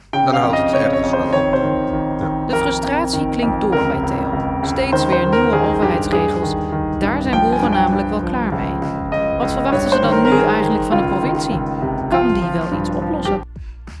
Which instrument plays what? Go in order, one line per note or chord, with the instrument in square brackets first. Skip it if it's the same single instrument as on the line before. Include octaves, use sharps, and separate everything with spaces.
[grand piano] C#3 G5
F5
F2
D#5
C#3 C#5
C#5
F2
C5
D#3 C#5
C5
D#3
D#3
D#3
F2 A#4
F2
D#3
F2
C#2 A#4
C#2
C#2
C#2
D#3 C5
C5
D#3
A#4
D#3 G#4
G2 G4
G2 G#4
D#3
D#3
G2
F3 G5
G#5
G2
G5
G2
F3
C#2
C#2
C#2 D#5
C#2
G2 C#5
C5
D#3
A#4
A#4
D#3 G#4
D#3
C#2 F4
D#3
C#2
C3
F3 F4
F3
G2
F3
G4